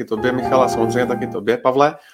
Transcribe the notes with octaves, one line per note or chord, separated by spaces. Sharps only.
A#2 G#4 G#5
F5
F3 G#3 G4 G5
A#2 G4 G5
F3 G#3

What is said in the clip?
i tobě, Michal, a samozřejmě taky tobě, Pavle.